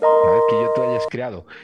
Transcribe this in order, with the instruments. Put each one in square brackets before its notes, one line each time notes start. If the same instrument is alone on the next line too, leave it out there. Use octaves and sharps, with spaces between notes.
[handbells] A#4 D#5 A#5 C6